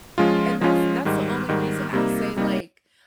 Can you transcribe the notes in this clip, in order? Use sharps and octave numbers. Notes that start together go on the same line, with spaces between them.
F3 G#3 C#4 F4
F3 G#3 C#4 F4
G#2 D#3 G3
G#2 D#3 G3
C3 G3 A#3 D#4
C3 G3 A#3 D#4